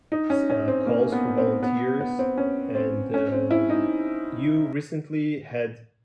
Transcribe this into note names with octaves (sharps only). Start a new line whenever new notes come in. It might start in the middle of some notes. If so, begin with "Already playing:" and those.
D#4
C#4
C#4
C4
A#3
B3
C4
B3
B3
C4
C#4
C4
C#4
C4
E4
D#4